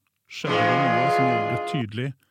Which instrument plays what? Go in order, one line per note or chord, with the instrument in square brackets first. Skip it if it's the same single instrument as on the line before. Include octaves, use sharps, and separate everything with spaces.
[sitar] G2 E3 G#3 [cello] F4 G#4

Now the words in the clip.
skjedde det noe som gjorde det tydelig